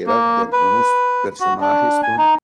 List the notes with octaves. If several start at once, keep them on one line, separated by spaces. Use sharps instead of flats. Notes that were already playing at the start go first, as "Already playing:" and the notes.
A#3
B4
F#4
D4
G#5
D#4